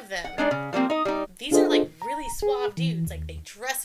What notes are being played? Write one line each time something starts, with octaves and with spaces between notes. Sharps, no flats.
F#5
G#3 D4 D#4 D5
C#3
F3 G3 A#3 C4
D#4 D#5
G3 D#4
D4 F4 G#4 A4 C5 D#5
A#5
G#4
E3
D#2